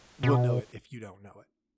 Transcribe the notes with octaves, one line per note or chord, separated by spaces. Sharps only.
B2